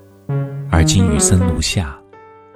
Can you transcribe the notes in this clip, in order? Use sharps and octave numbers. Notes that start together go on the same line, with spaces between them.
C#3
D#3
A#3
G#3
F#3
B3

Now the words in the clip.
而今与僧庐下，